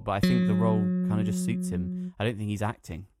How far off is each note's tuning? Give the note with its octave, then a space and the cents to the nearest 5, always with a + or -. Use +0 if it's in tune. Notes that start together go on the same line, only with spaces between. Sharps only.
F#3 -35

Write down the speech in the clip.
But I think the role kind of just suits him. I don't think he's acting.